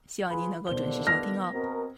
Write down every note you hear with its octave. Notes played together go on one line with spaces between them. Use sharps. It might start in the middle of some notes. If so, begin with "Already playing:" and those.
F4 G#4 B4 B5
G2 B2 D3 D#3 C5 G7
B3 F6 A#6
B2 C4 A#4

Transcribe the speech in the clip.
希望您能够准时收听哦。